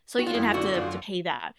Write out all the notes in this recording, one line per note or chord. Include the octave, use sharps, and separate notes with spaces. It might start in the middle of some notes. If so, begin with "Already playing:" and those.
F#4
F4
F#2 E4
D3 F#4
F#2 F4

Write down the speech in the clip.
So you didn't have to to pay that.